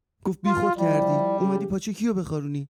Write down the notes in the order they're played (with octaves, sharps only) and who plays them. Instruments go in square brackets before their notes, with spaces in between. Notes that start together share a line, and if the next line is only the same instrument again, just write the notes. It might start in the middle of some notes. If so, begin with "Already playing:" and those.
[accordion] F4
[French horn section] F3 E4 D5 [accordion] G3
[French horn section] C#3 G4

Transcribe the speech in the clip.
گفت بی خود کردی. اومدی پاچه کیو بخارونی؟